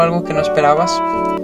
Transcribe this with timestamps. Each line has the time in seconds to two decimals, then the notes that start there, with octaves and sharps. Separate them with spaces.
0.24 G4
0.41 F#4
0.60 F4
0.76 E4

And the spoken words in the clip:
algo que no esperabas,